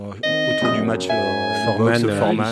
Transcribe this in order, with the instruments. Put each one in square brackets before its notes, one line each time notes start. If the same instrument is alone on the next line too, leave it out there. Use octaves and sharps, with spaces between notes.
[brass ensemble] D#3 C4 [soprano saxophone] D#5
[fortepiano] A#1 C3 D#6 [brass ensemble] F#2
[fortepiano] E5 [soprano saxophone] G#5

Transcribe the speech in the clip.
autour du match euh, Foreman,